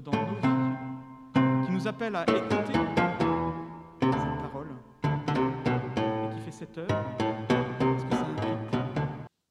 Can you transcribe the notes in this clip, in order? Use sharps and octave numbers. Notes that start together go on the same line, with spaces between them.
A2 A3
C3 C4
C3 C4
A2 A3
G#2 G#3
E2 E3
F2 F3
E2 E3
C3
D2 D3
D2 D3
D3
C2 C3
B1 B2
A2
G#2
A2
B1 B2
C2 C3
B1 B2
G#2
A2
B1 B2
D2 D3